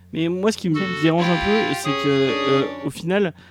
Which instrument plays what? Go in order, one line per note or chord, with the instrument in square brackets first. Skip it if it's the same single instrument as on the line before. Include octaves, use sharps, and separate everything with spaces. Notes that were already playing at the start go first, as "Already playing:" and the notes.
[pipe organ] F#4 A4
[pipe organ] E4 [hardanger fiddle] F4 G4
[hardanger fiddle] C#4 [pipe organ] G#4 D#6
[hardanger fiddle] C#4 D4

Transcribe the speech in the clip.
Mais moi, ce qui me dérange un peu, c'est que euh, au final,